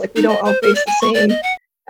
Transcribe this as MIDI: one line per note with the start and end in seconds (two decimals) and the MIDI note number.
0.16 0.26 63
0.29 0.40 75
0.45 0.59 72
0.62 0.74 70
0.75 0.83 74
0.87 1.01 80
1.01 1.10 85
1.14 1.24 74
1.29 1.41 75
1.43 1.52 78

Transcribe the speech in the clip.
Like we don't all face the same